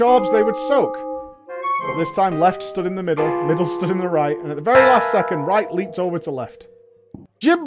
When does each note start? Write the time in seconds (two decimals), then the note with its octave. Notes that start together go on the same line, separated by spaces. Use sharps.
0.07 D#4 C5 G#5 D6
1.48 F4 F#4 C5
1.62 C#6
1.80 E2 D3 F3 A3 C5 C6
2.31 G4 D#5
3.17 F4 G#4 B4 A5 C6 D6
4.75 A#4 B4 E5 F5 G#5 A5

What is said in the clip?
orbs they would soak. But this time left stood in the middle, middle stood in the right, and at the very last second, right leaped over to left. Jim